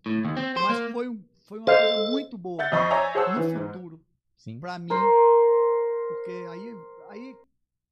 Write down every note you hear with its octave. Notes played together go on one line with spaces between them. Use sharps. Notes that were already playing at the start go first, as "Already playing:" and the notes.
A2
D#2
C4
C5
A#3
A4 C5 D#5 F5
E5 F#5 G6 A6
F2 D#5 B5 C#6 C7
C#5 D5 E5 G#5 A#5 E6
G#4 C5 C#5 F#5 A5 E6
E3
G#2
A#4 C5